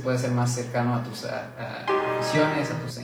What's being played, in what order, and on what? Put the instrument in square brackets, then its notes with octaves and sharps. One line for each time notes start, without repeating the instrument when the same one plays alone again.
[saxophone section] F2 F#3 G3 [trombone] D#4 [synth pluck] G4 C6 [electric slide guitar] G#5
[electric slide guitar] D#3 [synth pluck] A#4 B6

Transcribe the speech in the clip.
puede ser más cercano a tus aficiones, a tus